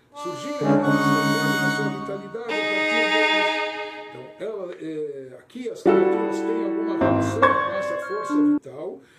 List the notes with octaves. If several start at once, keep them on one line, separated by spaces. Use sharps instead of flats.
D4
D3 G#3 C#4
D#4 F#5 C#6
D#4 G#4
G3 E4 F#4 A4
G#1 C4
C5 D5 C#6 G#6
F6
D4